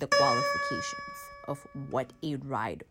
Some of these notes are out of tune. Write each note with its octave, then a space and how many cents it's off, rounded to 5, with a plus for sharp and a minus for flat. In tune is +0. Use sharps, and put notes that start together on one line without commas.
C#5 +40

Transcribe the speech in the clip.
the qualifications of what a ride